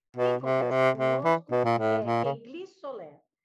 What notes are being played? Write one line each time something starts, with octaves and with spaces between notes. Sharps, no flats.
B2
C3
B2
C3
C3
E3
B2
A#2
A2
A#2
C#3